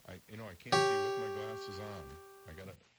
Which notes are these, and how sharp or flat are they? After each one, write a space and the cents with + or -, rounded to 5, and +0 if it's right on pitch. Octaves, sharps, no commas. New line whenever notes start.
G4 +0 C#5 +0